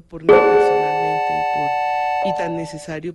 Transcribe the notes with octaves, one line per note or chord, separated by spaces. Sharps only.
G#4 C5 D5 F#5 A5